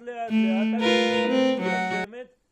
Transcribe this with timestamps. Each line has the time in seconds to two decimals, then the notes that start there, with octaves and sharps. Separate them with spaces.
0.30 A3
0.80 F4 A#4 B4
1.28 C4
1.61 F#3 F#4